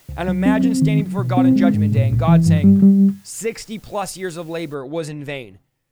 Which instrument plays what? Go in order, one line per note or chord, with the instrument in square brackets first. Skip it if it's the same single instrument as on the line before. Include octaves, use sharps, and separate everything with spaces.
[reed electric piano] C#2
F#3
C4
C4
D#3
F#3
B2
C4
G#3
G#2
A#2
C2
E3
G2
G3
G3